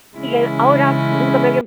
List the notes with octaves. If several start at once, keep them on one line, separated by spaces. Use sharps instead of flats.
C#3 E3 G#3 C#4 E4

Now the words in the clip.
y ahora nunca me habían